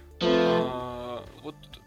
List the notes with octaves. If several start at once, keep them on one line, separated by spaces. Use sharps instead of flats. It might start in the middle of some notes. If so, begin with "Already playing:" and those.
F3 A3 C4 F4 B4